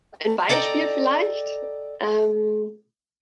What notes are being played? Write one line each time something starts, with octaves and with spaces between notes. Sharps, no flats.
A4 D5 D#5 G5 G#5 A#5